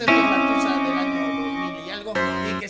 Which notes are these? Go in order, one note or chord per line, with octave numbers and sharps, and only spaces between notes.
C4 C#4 E4 D#5 C#6 D6 E7
F#2 C5 B6